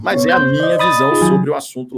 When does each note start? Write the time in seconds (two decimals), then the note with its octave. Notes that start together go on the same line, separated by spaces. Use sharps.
0.11 B3 C#5
0.29 C5 G6
0.60 D5 D#5
0.79 B5 D#6 A6
1.10 D#4 F4 G#4
1.21 D#3 F#3 G#5